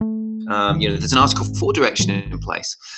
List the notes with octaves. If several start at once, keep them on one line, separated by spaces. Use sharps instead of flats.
A3
E1 D3 E3
G1 G#2 C4
A2 D#3 F#3 G3
G#1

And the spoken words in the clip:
um, you know, there's an Article Four direction in place,